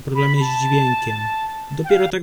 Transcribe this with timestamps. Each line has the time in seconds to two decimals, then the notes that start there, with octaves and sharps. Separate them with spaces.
0.15 B5
0.40 A5
1.84 G5
1.90 F5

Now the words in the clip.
problemy z dźwiękiem. Dopiero tak